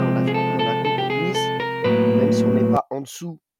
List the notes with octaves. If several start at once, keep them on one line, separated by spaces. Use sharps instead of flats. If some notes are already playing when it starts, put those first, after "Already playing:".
Already playing: C3 F3 G#3 C4
G#4
A4
A4
A4
G4
G#4
A4
A#4
A2 F#3 A#3 B4